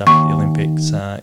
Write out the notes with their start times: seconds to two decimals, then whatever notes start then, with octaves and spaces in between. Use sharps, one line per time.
0.07 D#2 C#6